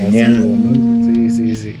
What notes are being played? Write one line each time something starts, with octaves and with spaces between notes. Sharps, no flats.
A3
A#3